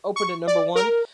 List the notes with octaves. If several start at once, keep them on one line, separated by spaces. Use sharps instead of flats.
C#6
D5
A#4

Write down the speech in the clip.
Opened at number one